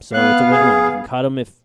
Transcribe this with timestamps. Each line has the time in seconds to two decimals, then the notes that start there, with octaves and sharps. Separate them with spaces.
0.14 B3 F5 F#6
0.51 G#4